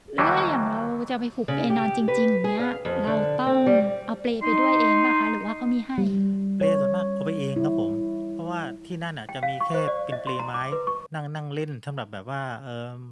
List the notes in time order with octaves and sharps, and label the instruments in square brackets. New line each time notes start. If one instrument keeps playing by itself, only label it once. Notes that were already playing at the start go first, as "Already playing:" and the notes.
[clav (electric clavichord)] D#2 D3 E3 F#3 G3
[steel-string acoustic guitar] C#3
G4
B4
G#4
F5
F2
D3
C4
G3
[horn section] D#4 [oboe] C6
[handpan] G3
C#5
E4
[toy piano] G5
F5
C#6
C5
D5
D#5
C6
A#5
D6
B4
C#6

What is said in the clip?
แล้วอย่างเราจะไปผูกเปนอนจริง ๆ อย่างเงี้ยเราต้องเอาเปลไปด้วยเองป่ะคะ หรือว่าเขามีให้เปลส่วนมากเอาไปเองครับผมเพราะว่าที่นั่นอะจะมีแค่เป็นเปลไม้นั่งนั่งเล่นสำหรับแบบว่าเออ